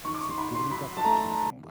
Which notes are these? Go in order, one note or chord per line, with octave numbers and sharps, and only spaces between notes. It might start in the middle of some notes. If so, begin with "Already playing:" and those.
D#3 C#6
D6
C#6
C6
G#2 B5
C6
F#3 B5
A5
A3 A#5